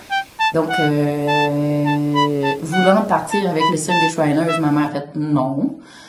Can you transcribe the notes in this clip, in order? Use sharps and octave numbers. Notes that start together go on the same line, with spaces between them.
G5
A5
F#5
A5
A5
B5
A5
F#5
A5
B5
A5
E5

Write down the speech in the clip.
Donc, euh, voulant partir avec le Cirque des Chouineuses, ma mère a fait non.